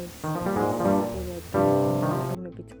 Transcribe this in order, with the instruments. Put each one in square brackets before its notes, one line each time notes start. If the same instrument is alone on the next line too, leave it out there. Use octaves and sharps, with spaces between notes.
[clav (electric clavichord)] D#3
F3
[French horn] A#2 [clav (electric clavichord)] G3
[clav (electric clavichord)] G#2 G#3
F3
G2 G3
[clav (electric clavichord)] G2 G3 [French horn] C3
[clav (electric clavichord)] D#3
F3